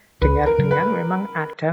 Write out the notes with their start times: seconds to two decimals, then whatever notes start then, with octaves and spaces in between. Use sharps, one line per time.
0.21 C#2 B4
0.46 A#4
0.58 C#3 F#3
0.71 B4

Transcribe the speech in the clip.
dengar-dengar memang ada